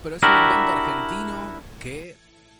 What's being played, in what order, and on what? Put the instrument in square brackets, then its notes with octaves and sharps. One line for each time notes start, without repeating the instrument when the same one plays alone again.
[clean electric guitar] D4 E4 F#4 G4 A#4